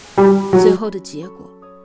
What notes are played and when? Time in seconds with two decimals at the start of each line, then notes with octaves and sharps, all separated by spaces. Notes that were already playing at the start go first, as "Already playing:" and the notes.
0.18 G3
0.53 F#3